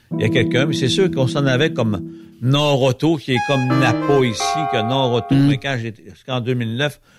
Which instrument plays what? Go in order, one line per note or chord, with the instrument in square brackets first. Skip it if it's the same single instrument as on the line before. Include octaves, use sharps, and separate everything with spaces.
[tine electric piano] E3 G3 A#3 E4
[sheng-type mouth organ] G#5
[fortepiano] D#3 E4 E6 [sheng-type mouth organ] D5
[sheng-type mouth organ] C5
[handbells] G#4 F5 G5 C#6 D#6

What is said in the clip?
il y a quelqu'un, mais c'est sûr qu'on s'en avait comme Nord-Auto, qui est comme Napa ici, que Nord-Auto, Mm. mais quand j'étais, jusqu'en 2009,